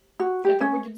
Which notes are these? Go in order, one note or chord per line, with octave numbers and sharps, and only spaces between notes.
F#4
G4
C#4